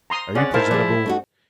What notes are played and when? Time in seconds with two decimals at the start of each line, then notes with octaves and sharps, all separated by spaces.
0.10 A#5 C6 D#6
0.35 C4 C#4 G#4 D5 F#5
0.54 D#4 E4 A#4 C5 F5 A5
0.71 F3 G#4 D5
1.06 A3 D#4 F#4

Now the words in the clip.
are you presentable?